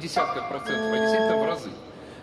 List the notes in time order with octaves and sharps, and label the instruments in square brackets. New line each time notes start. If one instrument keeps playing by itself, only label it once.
[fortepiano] F5 C#6 D6
[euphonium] A3 [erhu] G#6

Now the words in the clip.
десятках процентов, а действительно в разы.